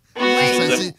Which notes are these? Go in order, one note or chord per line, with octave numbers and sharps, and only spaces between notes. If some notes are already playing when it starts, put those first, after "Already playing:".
B3 F#4